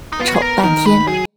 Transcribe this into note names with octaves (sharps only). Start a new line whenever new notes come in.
D#4
B3 F4
F#4
G#4
A#4
D#3 A#4
B4
F#3 G#4